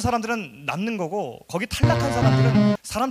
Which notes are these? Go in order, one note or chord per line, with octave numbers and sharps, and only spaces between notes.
A#2
C3
G#3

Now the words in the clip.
사람들은 남는 거고 거기 탈락한 사람들은 사람